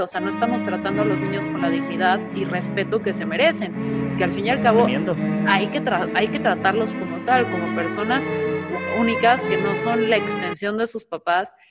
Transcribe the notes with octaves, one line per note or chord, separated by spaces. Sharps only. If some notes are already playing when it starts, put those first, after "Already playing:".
G#2 F#3 D#4
E2 C#3 E3 D#4
A2 F#3 C#4
A3
E2 C#3 F#3 G#3
A2 F#3 G#3
D#2 C#3 F#3 A3
D#2 D#3 F#3 G#3
E2 D#3 F#3 G#3
E2 D#3 F#3 A3
A2 F#3 C4
A2 F#3 F#4
F#2 D#3 F#3 A4
F#2 D#3 F#3 C5
E2 C#3 F#3 A4
G#2 D#3 F#3 G#4